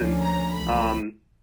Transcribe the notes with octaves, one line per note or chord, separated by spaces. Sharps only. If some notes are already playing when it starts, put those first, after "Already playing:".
Already playing: D2 D3 F3 A#3 C#4
A#5
C2 C3 E3 A3 B5